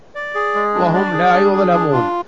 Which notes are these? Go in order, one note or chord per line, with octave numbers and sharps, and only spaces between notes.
D5
G#4
G#3
D4
D5
G#4
D4
G#4
D4
F4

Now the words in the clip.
وهم لا يظلمون.